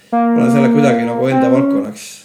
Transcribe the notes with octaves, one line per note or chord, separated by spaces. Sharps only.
A#3
C4
C#4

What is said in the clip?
ma olen selle kuidagi nagu enda valdkonnaks